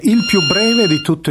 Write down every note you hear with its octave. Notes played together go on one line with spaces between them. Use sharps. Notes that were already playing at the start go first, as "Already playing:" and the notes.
F6